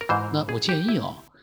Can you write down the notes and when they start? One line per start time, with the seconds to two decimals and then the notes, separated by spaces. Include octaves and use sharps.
0.01 A#4
0.09 G#2 E3 C5
0.49 G#4
0.69 G4
0.89 E4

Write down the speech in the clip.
那我建议啊，